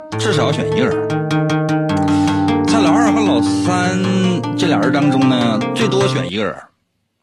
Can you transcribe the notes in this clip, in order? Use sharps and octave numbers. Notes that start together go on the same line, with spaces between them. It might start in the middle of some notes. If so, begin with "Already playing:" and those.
Already playing: D#4
A2
D#3
A3
A3
D#4
D#3
D#3
D#3
D#3
G2
G2
G2
A#3
G2
G2
A#3
G2
A#2
A#2
F3
A#2
A#3
D4
F3
F3
G3
C3
C3
A#3
C3
C3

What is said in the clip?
至少要选一个人；在老二和老三这俩人当中呢，最多选一个人；